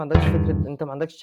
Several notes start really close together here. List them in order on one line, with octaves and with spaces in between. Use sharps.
E2 D3 D#3 G2